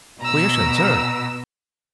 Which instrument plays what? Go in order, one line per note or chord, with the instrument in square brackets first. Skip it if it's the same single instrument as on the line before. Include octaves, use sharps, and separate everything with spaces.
[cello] B2 [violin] A#5 E6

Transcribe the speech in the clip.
我也省劲儿了。